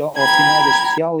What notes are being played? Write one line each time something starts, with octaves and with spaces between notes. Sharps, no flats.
G5 A#5 B5 G#6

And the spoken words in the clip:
ao, ao, final da especial